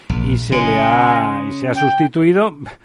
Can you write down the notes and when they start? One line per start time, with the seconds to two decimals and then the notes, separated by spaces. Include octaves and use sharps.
0.09 A#1
0.52 C#3 G#3
1.76 G5